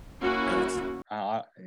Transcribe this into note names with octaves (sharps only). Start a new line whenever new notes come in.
A#3 C#4 E4 F#4